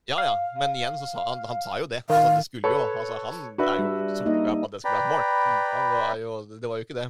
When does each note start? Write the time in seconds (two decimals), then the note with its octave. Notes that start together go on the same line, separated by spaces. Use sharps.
0.18 F5
2.10 D#3 F5
2.64 A4 B4 C#5
3.58 D4 F#4 B4 D5 E5
3.79 G3
4.26 A#3 D#4 D#5
4.85 B4 D5 G5 A#5 B5